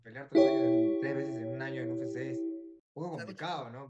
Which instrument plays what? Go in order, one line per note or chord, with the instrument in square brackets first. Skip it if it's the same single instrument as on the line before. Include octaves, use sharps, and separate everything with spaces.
[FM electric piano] E4 G4 C#5